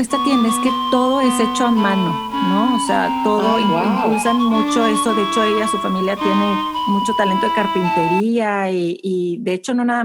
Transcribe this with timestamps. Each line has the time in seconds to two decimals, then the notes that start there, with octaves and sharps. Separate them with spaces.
0.10 B3 C#6
0.30 D6
0.47 C#6
0.66 C6
1.21 B3
1.76 A3 B5
2.31 C#4 B5
2.87 C4 A#5
3.41 A#3 B5
3.97 A5
4.10 G#5
4.25 C6
4.39 C#6
4.52 D4 C#6
4.66 D6
4.80 C#6
4.93 C#6
5.07 E4 C#6
5.63 C#6
6.18 D#4 C6
6.73 B5
7.28 E4
7.83 A5